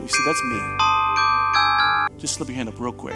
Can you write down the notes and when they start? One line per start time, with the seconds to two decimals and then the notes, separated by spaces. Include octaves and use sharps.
0.13 D6 G6 C7 D7 D#7
0.79 A5 C6 D#6 D#7
1.16 D6 G6 D7
1.54 G#5 E6 G6 G#6 D7
1.78 F6 G#6